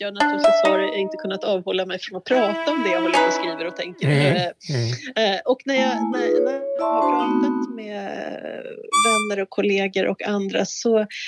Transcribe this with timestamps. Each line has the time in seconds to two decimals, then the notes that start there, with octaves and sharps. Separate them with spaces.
0.20 D4
0.44 E5
0.65 D#4
2.31 E4
3.14 C#4 D#4 B4
5.77 A3 A#3 E4 G#5
6.12 D#4 F4 G#4 B4
6.36 C#5
6.79 E4 D5 E5 A5 C6 C#6
7.01 D4 F#4 C5 A5 C6
7.19 A3 B3 C4 D#4 F#4
8.93 D6